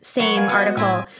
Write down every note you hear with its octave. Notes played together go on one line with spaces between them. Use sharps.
F#3 A#4 B4 C#6
F5 G#5
B3 F#4 D#5
G#3
A2 C4 E4 G#5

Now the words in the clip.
same article